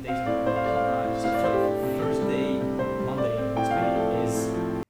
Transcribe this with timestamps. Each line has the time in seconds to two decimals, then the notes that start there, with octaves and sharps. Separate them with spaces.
0.07 C4 F5
0.26 A2 D5
0.46 A2 C5
0.56 F5
0.66 A3 D5
0.75 F5
0.85 C4
1.04 A2
1.24 A2 F5
1.34 D5
1.43 A3 C5
1.53 G4
1.63 D4
1.83 C3
2.02 C3 A4
2.22 G3
2.41 D4
2.60 C3
2.79 C3 C5
2.99 G3
3.18 A3 D5
3.37 C4
3.57 A2 G5
3.70 F5
3.76 F3
3.82 D5
3.96 A3 A4
4.15 C4
4.35 A2
4.54 F3